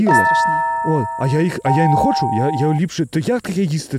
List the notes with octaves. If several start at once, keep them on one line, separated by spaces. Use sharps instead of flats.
E5 A#5 A6
G5 A#5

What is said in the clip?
їли. страшне. О, а я їх, а я й не хочу. Я, я ліпше, то як таке їсти?